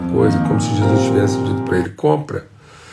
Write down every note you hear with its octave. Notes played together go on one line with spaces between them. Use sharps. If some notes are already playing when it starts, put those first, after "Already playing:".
Already playing: F2
D#3 A#3
A#2
G3 C4 F4 A#4